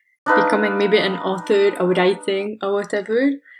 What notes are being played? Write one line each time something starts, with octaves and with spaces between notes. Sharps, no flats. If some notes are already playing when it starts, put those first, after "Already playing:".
D4 D#4 B4 F5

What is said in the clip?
becoming maybe an author or writing or whatever.